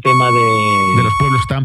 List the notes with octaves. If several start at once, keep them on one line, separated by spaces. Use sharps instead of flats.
C#6